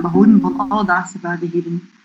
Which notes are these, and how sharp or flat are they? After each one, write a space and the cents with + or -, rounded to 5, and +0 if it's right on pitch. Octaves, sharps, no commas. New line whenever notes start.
C#4 -40